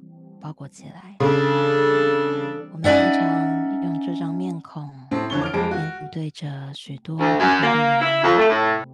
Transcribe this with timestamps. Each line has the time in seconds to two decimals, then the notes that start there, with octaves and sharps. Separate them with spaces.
1.20 C#3 D4 A4
2.84 C#4 D#4 D5 E5 F#5
5.11 A2 C4 A5
5.30 F2 D3 E3 C#5 C#6 G7
5.41 D6 F6 D7
5.54 F2 G#3 D7
5.71 F#4
7.20 D2
7.39 F#2
7.63 A#3
8.01 E4
8.24 F2
8.37 A3
8.50 A2